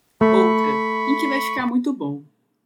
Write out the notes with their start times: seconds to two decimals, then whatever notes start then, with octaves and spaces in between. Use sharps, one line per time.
0.21 A3 B5 C#6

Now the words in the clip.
outra em que vai ficar muito bom,